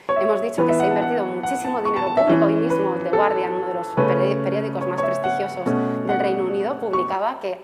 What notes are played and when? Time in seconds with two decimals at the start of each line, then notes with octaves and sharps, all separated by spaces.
0.09 C#5
0.16 E5
0.58 E3 B3 B4
0.69 E5
0.80 F#5
0.91 A5
1.01 F#5
1.43 F#5
1.64 A5
1.85 C#6
1.96 A5
2.07 A5
2.17 E5
2.27 E3 C#4
2.70 B4
3.13 A4
3.97 C#3 A3 C#4 B4
4.81 C#5
4.98 C#5
5.03 E5
5.24 F#5
5.66 B2 A3 C#4
6.09 F#5
6.93 C#6